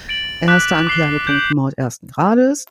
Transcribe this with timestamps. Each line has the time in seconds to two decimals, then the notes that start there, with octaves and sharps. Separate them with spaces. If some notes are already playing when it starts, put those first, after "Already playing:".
0.09 A6 D7 F#7
0.48 D6 F#6 B6
0.87 D6 F#6 C7 G7
1.27 G6 D7 F#7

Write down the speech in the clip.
Erster Anklagepunkt Mord ersten Grades.